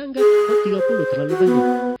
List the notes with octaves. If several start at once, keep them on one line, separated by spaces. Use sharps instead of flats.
G#4
C5
F#4
B3